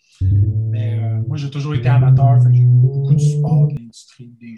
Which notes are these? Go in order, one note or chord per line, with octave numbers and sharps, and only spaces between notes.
F#2
G2
A2
A#2
B2
C3
B2
C#3
D#3
D3
D#3
D3